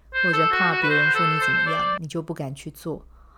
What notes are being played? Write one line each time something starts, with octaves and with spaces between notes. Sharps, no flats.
C5
A4
F#4
F#4
B4
C5
A4
C5
D5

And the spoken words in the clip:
或者怕别人说你怎么样，你就不敢去做